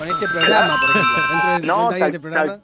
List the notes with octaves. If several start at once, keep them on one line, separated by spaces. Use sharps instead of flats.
E6
G6
E6 F7
G6
F7
C6
E7
E6
E6 D7
G6
G#5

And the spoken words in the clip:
Con este programa, por ejemplo. Dentro de 50 No, años tal- este programa.